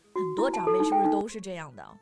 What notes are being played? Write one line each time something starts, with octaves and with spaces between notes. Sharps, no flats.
F#4
E4
A5
A4
D#4
G5
D#4